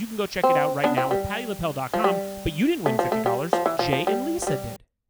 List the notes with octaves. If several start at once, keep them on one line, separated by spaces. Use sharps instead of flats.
C4
B3 D4
C4 E4
G3
F3
G3
A3
F3
A3
G3
F3
E3
F3
F3
G3
F3
G3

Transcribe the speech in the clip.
You can go check it out right now at PattyLaPel.com. But you didn't win $50. Jay and Lisa did.